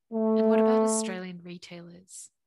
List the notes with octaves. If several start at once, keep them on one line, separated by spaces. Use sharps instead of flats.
A3